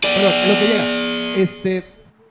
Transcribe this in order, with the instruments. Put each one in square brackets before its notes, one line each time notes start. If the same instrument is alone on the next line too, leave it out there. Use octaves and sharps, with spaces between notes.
[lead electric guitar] G#4 D5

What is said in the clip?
Perdón, en lo que llega. Este.